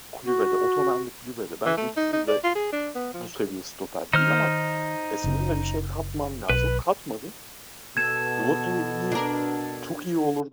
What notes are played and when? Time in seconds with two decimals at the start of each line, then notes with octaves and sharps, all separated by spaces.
0.24 F#4
1.66 E3
1.77 A3
1.97 D#4
2.13 D#4
2.28 D5
2.44 F4
2.55 G#4
2.73 D4
2.95 B3
3.14 F3
4.13 D#3 D#4 C5 F6
5.24 F#1 C#3
6.50 B1 B4
7.97 B2 A4 G#6 E7
9.12 D4 A#4